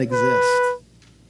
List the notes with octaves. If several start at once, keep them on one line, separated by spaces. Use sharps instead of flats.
B4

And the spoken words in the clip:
exist.